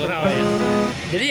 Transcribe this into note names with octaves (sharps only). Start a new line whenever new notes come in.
G3
F3 G#3
G#3 B3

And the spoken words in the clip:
crowd ya. Jadi